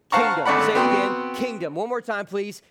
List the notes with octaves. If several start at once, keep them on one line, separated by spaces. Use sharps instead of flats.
C5 F5 F#5 A5 A#5 C#6
G#1 A3 D5 F#5 B5
B3 C4 F#4 G5 C6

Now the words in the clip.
Kingdom. Say it again. Kingdom. One more time, please.